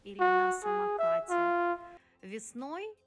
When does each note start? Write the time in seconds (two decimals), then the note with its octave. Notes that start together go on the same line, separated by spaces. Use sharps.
0.20 F#4
0.64 G#4
0.99 E5
1.30 F4